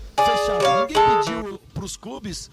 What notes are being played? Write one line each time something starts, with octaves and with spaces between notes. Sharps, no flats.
G#4 D5
G3 C#5 F5
G#3 A4
E3